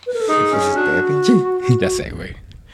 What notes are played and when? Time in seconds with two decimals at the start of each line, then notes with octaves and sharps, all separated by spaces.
0.07 B4
0.14 A#4
0.21 A4
0.28 D#4 G#4
0.52 C#4
0.75 D4 F#4